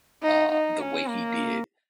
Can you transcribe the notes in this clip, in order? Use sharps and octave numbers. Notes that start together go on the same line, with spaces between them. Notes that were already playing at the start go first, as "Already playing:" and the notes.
D#4
D#4
C#4
A#3